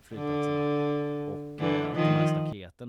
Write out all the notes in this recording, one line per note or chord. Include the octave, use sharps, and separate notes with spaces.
D3
D3 E3
D#3 F3